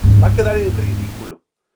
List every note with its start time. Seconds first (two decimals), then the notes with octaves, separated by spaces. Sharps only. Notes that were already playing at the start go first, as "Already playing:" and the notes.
0.04 E2 G#2